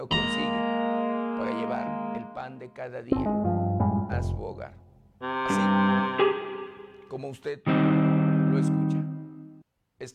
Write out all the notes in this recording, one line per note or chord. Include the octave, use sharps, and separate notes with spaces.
G#3 A#3 A#5
G1 C4
G#3
G2 F3
F#2 A2 G3 G#3
F1
C3
G2
G4 G#4
D#3 G3 C4 D#4